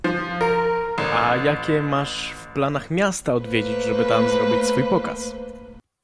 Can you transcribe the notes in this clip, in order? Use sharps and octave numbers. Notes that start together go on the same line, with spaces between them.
F3
A#4
A1
A3 A#3 B4 C5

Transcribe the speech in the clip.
A jakie masz w planach miasta odwiedzić, żeby tam zrobić swój pokaz?